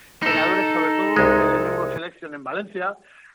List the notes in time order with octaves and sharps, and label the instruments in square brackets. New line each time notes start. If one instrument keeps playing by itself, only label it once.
[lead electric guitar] D#4 A4
[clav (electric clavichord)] C2 G#3